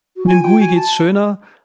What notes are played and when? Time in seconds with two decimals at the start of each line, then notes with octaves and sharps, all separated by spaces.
0.17 F#4
0.27 F4 G#5
0.42 F4 G5
0.59 F#4 G#5
0.75 A5